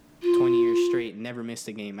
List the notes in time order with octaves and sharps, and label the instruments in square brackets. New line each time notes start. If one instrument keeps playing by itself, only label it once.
[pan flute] F4